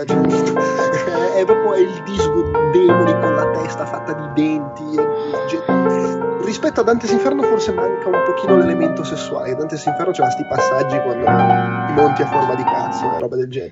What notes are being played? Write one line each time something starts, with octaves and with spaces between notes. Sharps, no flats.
C3 D#3 F#3 A4
A4
C5
C5
A#4
A4
A4
A#4
A#2 F#3 C5
D5
C5
A#4
A4
C5
C3 F#3 C5
A4
A4
A#4
G4
A4
A#4
C5
C3 F#3 D5
D#5
F#5
F#5
C5
D5
A#2 F#3 F#5
G5
F#5
G5
A5
A#5
A5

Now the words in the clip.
Cioè, è, è proprio è il disgo demoni con la testa fatta di denti. Rispetto a Dante's Inferno forse manca un pochino l'elemento sessuale. Dante's Inferno c'era questi passaggi con eh. i, i, monti a forma di cazzo e roba del genere.